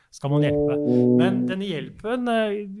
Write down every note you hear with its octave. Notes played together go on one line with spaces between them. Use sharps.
D3
B2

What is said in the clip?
skal man hjelpe. Men denne hjelpen eh,